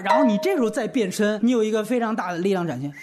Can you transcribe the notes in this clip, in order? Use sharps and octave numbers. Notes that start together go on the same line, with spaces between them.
D#5 A#5 B6